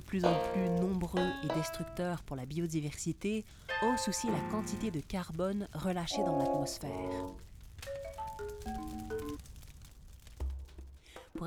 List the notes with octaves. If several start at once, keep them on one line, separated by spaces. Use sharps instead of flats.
D#3 F3 A#3
C#4
E4
C5 D#5 A5
D#2 G#2 F3
C#4 F4 C5 D#5 E5 F#5
F#2 A2
C#5
E5
A5
G#4
A3
D#4
A3
A4
D4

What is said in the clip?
plus en plus nombreux et destructeurs pour la biodiversité, haussent aussi la quantité de carbone relâchée dans l'atmosphère. Pour